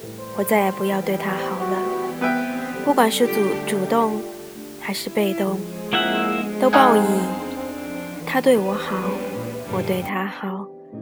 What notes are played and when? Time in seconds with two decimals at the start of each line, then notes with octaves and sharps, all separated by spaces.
0.19 C5
1.12 G3
1.60 F#4
2.21 B3 B4 E5 G5
3.25 G4
5.93 A#3 E4 E5 F#5
6.73 C4 D#4 G#4 F5 F#5 G#5
9.01 G3 G#3 C#4 C5
9.37 A#2
9.65 F#2 A#2 D3 G3 D4